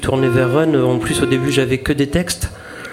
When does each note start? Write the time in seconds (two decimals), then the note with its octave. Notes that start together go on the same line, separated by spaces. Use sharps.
0.17 F4
0.63 E4
1.09 F4